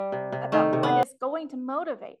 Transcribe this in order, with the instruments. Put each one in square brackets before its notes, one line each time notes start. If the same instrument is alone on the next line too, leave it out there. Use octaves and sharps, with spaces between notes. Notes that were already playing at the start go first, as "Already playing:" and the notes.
Already playing: [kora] G3
C3
C3
[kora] D#3 [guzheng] A3
[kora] C3
[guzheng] B3